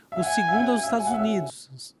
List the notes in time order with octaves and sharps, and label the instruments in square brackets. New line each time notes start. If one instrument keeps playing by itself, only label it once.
[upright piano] E5
[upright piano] F#5 [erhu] G#5
[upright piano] E5
F#5
E5
G#5
F#5
E5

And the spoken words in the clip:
O segundo é os Estados Unidos.